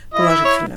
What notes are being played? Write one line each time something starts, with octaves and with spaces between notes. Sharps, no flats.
E4 D#5
E5
C#5